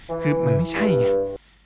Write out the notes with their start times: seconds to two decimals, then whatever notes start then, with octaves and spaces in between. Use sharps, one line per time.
0.09 E3
0.75 G2